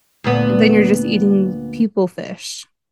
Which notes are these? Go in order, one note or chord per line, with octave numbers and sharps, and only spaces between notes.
D2 A#2 B3